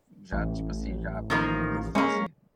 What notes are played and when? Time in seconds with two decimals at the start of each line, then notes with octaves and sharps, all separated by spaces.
0.32 A1
1.30 D#3 F3 A#3
1.95 G#3 A#3 C#4